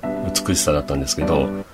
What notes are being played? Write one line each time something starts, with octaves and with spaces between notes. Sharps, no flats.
B2 G3 B3 D4 E5
G2 G3 B3 D4 D5